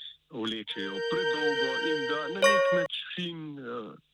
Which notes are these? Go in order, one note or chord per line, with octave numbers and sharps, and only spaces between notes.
A#4 G6
C#5 C#6 A#6